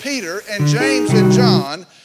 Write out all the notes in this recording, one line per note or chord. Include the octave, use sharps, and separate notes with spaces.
D3
D#4 G#4
C3 D#3 G3 F#4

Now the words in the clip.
Peter and James and John,